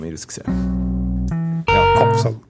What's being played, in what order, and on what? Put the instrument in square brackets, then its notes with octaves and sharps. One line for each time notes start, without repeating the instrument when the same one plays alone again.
[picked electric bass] B1 F#3 C4
E3
[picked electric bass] F#1 [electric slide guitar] A#4
[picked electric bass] A2 C3